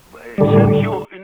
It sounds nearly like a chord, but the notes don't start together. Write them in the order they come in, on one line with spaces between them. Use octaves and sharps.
G3 D3 A2